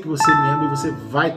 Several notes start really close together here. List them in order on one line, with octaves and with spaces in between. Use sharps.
A5 E6 A6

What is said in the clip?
que você me ama e você vai